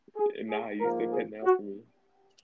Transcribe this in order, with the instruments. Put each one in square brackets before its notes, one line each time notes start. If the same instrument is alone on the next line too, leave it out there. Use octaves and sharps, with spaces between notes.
[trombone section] G#4
G#4
G#2 F3 A#3 A#4
G#4
F#4